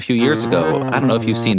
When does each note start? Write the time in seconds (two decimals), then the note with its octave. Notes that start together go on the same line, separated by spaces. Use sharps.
0.21 A#2
0.30 A2
0.41 A#2
0.50 C3
0.62 D#3
0.72 C#3
0.82 C3
0.91 A#2
1.02 C3
1.13 A#2
1.22 A2
1.33 A#2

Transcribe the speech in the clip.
few years ago. I don't know if you've seen